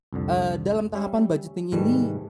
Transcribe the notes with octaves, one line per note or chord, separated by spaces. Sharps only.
C2 F2 D3
G3 C#4 E5
G#2 C3 D#3 E3 G3 A3